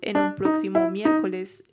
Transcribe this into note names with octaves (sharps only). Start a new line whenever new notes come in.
D4
D#4
E4
D#4